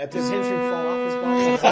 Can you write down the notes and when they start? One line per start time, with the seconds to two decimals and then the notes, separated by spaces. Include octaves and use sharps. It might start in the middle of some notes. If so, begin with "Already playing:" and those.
0.14 B3
1.26 B3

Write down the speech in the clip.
At Does his hamstring fall off his body?